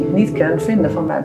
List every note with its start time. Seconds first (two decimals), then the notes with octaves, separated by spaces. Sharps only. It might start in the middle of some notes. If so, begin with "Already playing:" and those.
Already playing: D2 C3 E3 A4
0.34 G#4
0.49 G#4
0.56 A4
0.78 A1 G#2 E3 A4 C5